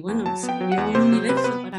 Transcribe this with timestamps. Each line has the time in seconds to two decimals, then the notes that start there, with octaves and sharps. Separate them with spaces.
0.08 E2
0.26 F#3 A5
0.43 B3
0.49 G5
0.61 F#3
0.72 F#5
0.77 E2
0.95 C3 C5
1.12 F#3
1.29 C3 B4
1.37 C5
1.44 B3 B4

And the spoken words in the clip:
bueno, se abrió un universo para